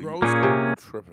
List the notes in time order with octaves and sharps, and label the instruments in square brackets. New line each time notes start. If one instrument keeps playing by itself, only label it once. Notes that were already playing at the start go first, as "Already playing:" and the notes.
[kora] A#2 [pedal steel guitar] A#3 C#4 G#4 C#5
[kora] C3